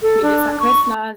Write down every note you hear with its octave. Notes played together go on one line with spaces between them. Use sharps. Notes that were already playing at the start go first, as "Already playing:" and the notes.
A4
D4
C#6